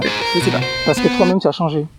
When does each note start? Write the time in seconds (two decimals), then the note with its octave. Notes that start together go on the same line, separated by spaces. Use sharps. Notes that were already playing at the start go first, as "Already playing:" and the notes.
0.02 G#4 C5
0.22 A#4
0.41 B2
0.62 C5
0.97 B3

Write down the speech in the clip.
peut-être je sais pas. Parce que toi-même tu as changé.